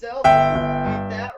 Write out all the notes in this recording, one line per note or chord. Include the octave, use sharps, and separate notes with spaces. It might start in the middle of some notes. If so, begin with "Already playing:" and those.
G1 E5 G5
G1
G2